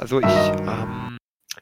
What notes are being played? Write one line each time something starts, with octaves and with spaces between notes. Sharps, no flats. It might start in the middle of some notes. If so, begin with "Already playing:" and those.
G2 D#3 F#3 E5
D#5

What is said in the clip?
Also ich ähm,